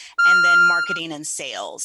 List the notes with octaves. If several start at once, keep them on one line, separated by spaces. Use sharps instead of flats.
F6